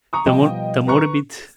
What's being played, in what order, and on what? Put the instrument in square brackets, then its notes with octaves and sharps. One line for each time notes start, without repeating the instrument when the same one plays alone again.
[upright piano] A#5 C#6 D#6
[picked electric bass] B2 F3 G3 [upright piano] D#5 G5
[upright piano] B4 A#5 C#6